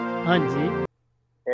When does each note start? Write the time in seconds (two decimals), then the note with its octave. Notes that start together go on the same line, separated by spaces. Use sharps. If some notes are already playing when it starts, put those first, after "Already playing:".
Already playing: A#2 F3 A#3 C5 F5
0.30 F2 D3 A#3 G4 C5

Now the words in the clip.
ਹਾਂਜੀ।